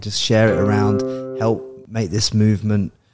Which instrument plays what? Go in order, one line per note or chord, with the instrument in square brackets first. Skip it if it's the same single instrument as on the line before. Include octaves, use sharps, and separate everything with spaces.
[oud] C3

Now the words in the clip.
Just share it around, help make this movement